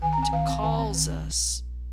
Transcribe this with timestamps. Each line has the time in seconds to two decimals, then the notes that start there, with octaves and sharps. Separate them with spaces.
0.02 D#3 G#5
0.13 A#5
0.18 C4 G#5
0.33 D#3 F5
0.49 C4
0.63 D#3 G#5
0.79 C4
0.94 D#3
1.10 C4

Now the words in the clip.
to cause us,